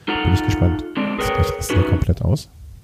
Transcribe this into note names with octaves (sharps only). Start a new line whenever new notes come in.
D#4 F4 A4 F#5 A#5
D3 G#3 C4 D4
G#4 A#4 B4 C#5 F#5 G5
A3 C#4 D#4 F#4 B4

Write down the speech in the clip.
Bin ich gespannt. Jetzt gleich rastet er komplett aus.